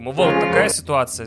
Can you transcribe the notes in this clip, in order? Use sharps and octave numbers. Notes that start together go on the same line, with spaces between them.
C#3 F3 G#3 F4 G#4
G#4
A#4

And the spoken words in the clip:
Вот такая ситуация.